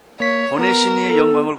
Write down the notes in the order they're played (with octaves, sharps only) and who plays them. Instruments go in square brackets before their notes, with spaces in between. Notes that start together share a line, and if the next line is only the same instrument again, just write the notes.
[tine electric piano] A#3 B6 [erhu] C#5
[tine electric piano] B3 [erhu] A#4
[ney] A4